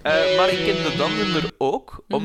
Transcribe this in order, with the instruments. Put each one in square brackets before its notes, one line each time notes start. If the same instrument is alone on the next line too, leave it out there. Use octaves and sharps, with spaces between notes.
[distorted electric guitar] E3 [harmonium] F#3
[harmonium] E3 [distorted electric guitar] F#3
[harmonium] D#3 [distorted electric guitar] F#3